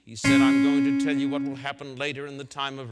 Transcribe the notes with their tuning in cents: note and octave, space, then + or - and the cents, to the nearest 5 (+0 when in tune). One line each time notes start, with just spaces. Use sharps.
C#4 +0 C6 +0